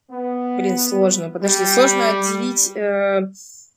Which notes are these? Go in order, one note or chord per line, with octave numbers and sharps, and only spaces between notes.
B3
G3